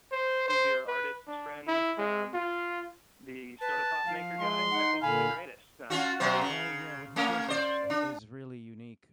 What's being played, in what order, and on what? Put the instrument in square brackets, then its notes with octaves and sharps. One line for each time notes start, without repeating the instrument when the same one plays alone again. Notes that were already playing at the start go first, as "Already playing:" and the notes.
[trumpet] C5
C5
B4
D4
E4
G#3
F4
[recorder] B4 [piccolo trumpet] A5
[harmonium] F3 [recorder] F5
[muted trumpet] G#3 [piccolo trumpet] C6
[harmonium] D#4 [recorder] F#5
[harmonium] A#2 D3 [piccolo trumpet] F5 [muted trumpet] G#5 [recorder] B5
[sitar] C#4 F4 F#4
B2 F#3 C5
C#3
A3 A#3 C#4
C5 D5
D4